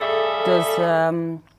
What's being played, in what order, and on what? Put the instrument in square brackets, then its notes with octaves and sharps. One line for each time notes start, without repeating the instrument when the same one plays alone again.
[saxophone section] C#3 G3 A3 G#4 A4 E5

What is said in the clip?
Dus ehm,